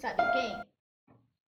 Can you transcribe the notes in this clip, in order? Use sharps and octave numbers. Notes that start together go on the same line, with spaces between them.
F5